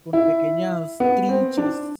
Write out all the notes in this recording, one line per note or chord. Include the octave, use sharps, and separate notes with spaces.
E4
B3
C4
D4